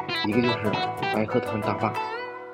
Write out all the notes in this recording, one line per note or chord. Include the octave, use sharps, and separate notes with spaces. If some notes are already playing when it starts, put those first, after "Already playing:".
F4
E4
E4
F#4
G4